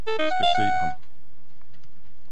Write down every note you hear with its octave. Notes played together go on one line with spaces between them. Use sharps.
A4
D#4
F#5
F5
F#5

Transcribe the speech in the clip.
skal se ham.